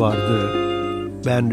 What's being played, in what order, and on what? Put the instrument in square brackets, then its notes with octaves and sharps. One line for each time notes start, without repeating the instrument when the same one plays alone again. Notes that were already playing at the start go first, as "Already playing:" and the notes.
[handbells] F4 C5 [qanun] F#4 G#4 [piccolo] F5 [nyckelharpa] D#6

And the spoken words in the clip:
vardı. Ben